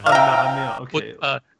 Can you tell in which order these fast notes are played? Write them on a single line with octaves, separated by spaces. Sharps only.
F5 E5 A#5 G5